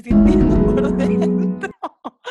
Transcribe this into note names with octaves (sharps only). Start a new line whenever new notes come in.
G#3 C#4 E4
F#3 D#4 F#4
E3 B3
A3
F#3 G#3 B3
G#3 B3